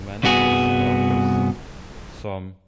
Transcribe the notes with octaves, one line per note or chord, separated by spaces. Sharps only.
C2 G2 B3 F#4 G#4